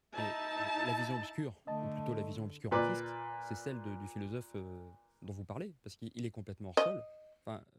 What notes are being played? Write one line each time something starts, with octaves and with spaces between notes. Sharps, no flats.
D#4 E4 A5
D3 A3 D#5 A5
A#2 B4 D5
D#5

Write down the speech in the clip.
Mais euh, la vision obscure, ou plutôt la vision obscurantiste, c'est celle de- du philosophe euh, dont vous parlez, parce qu'il il est complètement hors sol. Enfin,